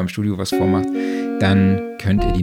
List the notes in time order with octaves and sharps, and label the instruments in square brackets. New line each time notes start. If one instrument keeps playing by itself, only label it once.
[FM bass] C#4 [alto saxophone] F#4
[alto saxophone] A#3
[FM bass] D#1 [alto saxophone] F4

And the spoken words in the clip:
im Studio was vormacht, dann könnt ihr die